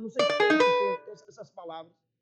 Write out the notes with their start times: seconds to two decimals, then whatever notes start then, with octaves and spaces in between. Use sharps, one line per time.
0.19 D5
0.30 D5
0.40 G#4
0.50 D#4
0.60 B4